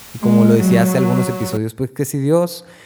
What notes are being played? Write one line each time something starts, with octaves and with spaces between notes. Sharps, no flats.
G#3
F#3